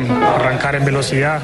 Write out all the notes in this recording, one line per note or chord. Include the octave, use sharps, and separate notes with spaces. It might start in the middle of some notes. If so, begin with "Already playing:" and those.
B3
A4
G#4
D#4